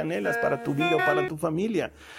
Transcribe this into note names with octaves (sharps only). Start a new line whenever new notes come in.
A#3
F4
F#4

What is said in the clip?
anhelas para tu vida o para tu familia.